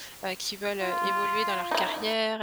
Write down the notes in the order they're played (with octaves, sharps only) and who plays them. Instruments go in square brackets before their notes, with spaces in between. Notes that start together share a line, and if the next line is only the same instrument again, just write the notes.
[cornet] F4
[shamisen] D#4 E4